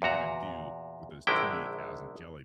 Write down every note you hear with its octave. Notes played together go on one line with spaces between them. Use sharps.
E2 A#2 F#4 A#5
A#1 D3 D#3 G#3 E4 G5